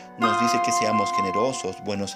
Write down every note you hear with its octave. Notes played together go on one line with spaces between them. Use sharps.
F4 C6 D#6 G6